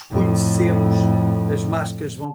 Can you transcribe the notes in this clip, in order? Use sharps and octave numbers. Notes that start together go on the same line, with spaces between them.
F2 A2